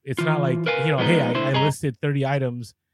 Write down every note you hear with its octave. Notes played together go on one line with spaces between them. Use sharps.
E3 F4
A#4 B4 F5 G#5
F3 G#3 B3 D#4
D3 A3 E4 C5
G2 G#4 D#5 A#5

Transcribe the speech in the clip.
It's not like, you know, hey, I, I listed 30 items